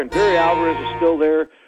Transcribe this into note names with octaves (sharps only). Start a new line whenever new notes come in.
A1 D#3 F4 F#4 A#4 A#5